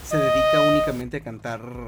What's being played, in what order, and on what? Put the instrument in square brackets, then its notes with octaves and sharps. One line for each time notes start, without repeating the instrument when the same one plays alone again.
[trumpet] D#5